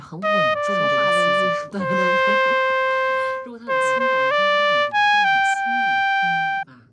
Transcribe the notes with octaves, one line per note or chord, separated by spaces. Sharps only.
D#5
D5
C5
C5
C5
D5
G#5
G5
G5